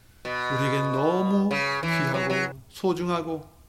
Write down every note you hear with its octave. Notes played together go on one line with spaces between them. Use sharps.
B2
C#3
E3
F#3
F#3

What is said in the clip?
우리에게는 너무 귀하고 소중하고